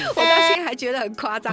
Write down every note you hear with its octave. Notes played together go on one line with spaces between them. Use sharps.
E4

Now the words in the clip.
我到现在还觉得很夸张。